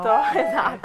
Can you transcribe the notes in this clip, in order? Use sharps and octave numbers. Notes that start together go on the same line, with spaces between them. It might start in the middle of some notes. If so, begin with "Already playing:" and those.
G#5
E5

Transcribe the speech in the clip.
esatto, esatto.